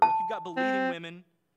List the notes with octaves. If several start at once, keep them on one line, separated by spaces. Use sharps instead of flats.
A5
C4